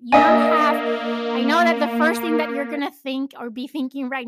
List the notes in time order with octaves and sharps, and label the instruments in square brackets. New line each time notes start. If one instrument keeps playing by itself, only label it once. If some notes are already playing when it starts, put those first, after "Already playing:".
[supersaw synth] A#3 [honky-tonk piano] D4 D#5 E5 [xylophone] G#5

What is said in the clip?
You don't have, I know that the first thing that you're going to think or be thinking right